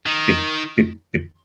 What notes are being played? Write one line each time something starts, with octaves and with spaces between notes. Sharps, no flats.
D#3